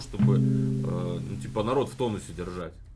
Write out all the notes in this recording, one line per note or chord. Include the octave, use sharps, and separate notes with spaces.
C3 G#3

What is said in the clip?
чтобы, э, ну, типа, народ в тонусе держать.